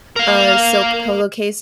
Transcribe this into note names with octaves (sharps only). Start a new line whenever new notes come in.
A#4 F5